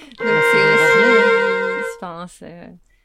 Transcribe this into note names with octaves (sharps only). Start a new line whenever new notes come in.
A#4 C5